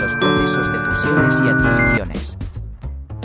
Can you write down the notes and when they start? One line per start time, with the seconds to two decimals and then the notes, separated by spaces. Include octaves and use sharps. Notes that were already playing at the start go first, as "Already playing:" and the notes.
Already playing: A#2 D3 G6 D7
0.21 D3 F#3 D6
0.54 F#6
0.85 F#6
1.05 D3
1.16 C3 D#3 F#6
1.40 C3
1.48 F#6
1.64 A#2
1.79 C7